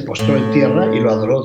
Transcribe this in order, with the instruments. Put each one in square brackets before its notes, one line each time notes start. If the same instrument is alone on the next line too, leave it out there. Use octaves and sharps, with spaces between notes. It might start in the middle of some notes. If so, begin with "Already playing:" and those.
[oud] A2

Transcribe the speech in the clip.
postró en tierra y lo adoró